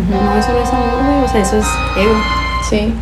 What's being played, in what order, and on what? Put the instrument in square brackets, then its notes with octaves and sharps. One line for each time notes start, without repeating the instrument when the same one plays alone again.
[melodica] B3 [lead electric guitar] C5 G5
[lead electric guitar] C#4 D4 [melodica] A#4 E6 [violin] D#6
[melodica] D5 E6 [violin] C6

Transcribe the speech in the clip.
No, eso no es amor, güey, o sea, eso es ego. Sí.